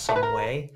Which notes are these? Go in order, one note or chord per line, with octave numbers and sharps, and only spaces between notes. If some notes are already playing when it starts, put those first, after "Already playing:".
A3
B4
A#4